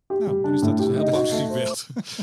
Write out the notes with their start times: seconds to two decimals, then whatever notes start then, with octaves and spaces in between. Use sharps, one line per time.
0.10 G4
0.27 G3
0.44 D4
0.62 A2
0.79 G4
0.97 D#4
1.14 F#4
1.32 A3
1.49 C5